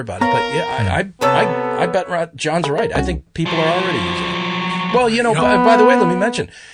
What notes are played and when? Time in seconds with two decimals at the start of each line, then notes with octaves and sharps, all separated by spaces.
0.21 B3 A#4 C#5 F5 A#5
1.21 C3 B3 A4 B4 C#5 A#5 E6
2.64 G#3 B5
2.78 A#4
2.95 C2 C#4 F#4
3.46 F3 F#3
5.38 B3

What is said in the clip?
about it. But yeah, I, I, I, I bet John's right. I think people are already using it. Well, you know, You know- by, by the way, let me mention,